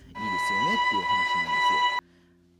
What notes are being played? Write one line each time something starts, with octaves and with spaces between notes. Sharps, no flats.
B5
B5
B5